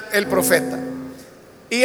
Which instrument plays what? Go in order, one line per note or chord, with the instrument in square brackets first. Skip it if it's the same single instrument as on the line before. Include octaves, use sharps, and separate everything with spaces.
[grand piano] F2 D3 [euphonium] B3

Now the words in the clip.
el profeta. Y